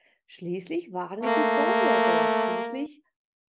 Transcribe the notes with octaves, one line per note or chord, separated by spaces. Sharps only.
A3 A#3